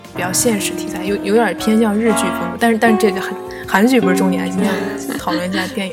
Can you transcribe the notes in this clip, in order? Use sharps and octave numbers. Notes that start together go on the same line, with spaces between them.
A#1 C3 D#4
F3
C#5 F#5 E6
A#3 C#4 E5 G#5 C6
G#3 F#4
F#3 C#4 G4
G#3 A3 D4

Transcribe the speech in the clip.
比较现实题材，有有点偏向日剧风格。但是，但是这个韩韩剧不是重点，今天我 们讨论一下电影。